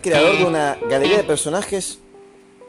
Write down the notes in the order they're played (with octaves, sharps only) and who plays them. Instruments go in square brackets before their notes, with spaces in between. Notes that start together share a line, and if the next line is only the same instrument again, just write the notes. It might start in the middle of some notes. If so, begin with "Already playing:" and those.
[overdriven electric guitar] D#3 [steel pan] E4
[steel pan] F#4
A#4
[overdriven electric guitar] F#3 [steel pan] E4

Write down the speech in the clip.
creador de una galería de personajes